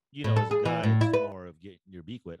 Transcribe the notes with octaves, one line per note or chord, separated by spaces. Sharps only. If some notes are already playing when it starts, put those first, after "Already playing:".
A2
A4
G#4
E3
A2
E4
B4